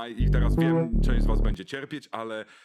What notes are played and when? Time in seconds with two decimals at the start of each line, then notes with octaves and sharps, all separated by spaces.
0.20 G1
0.58 E3
0.93 D1